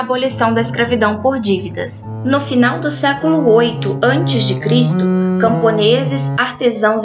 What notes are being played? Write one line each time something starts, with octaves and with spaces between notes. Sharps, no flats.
A2
C3
F#2
G#2
A2
C3
E3
C#3
C#3
C3
D#3
F#3
E3
D#3
C#3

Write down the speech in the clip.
abolição da escravidão por dívidas. No final do século 8 a.C., camponeses, artesãos